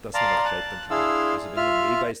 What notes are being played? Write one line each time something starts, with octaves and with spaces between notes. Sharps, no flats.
D5 F5 A5 A#5 C6
A5 F#6
D4 E4 G#4 F5 C6 E6
F4 E5 F6